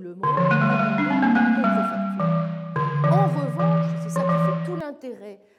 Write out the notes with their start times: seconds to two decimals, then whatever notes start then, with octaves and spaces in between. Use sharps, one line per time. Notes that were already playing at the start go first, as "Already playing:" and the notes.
0.23 D3
0.37 F3
0.51 A3
0.61 G3
0.70 A3
0.79 G3
0.98 D4
1.10 C4
1.22 A#3
1.35 A3
1.64 G3
2.20 E3
2.76 D3
3.04 E3
3.60 E3
4.16 F3
4.29 E3